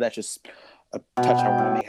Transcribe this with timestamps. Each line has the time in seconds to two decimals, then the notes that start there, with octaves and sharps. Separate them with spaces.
1.17 B2
1.39 G5
1.58 A2